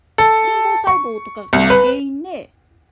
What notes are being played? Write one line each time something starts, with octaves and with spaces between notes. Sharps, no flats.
A4
C#6
C2
B4